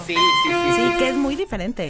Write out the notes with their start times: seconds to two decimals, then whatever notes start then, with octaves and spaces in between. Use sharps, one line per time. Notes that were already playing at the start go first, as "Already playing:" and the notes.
0.16 C6
0.50 F4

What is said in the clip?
Sí, sí, sí. Sí, que es muy diferente.